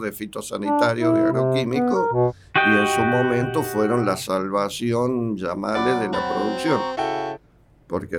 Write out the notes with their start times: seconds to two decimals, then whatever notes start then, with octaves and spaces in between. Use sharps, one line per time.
0.63 D4
0.97 E4
1.32 C3
1.71 B3
1.95 A#4
2.12 B2
2.56 F#4 G4 D#5 G5
5.75 F#3 D5 F#5 B5 D6
6.13 C4 F#4 B5 A6
6.68 A#5 C#6
6.97 C#3 E4 F#4 A4 G5